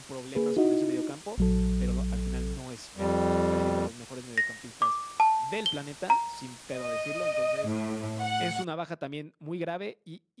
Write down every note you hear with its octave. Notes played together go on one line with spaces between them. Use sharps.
A#3 G#4 B4
D#4 E4 F#4 D#5
A#1 F#3 A4
F2 G3
A#6
D6
A5
G7
A#5
D#5
A2
F#5